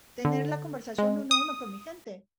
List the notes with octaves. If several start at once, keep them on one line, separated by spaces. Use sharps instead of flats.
D3
G#3
D#6